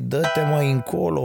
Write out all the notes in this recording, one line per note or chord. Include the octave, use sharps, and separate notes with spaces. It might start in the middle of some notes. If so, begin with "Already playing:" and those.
B4 E5 G5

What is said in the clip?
dă-te mai încolo,